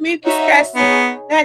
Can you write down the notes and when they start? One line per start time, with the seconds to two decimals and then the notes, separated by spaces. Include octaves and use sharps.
0.25 D#4 F#4 C#5 E5
0.75 B3 D#4 G#4 C#5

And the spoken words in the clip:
meio que esquece, né?